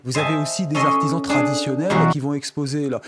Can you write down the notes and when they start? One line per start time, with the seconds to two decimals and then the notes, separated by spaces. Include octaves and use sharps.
0.15 C5 D#5 E5 G#5 A5
0.75 C#4 A4 C#5 D#5 C6
1.29 D4 G#4
1.90 E2 B2 F#3 F#4 A#4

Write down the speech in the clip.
vous avez aussi des artisans traditionnels qui vont exposer là.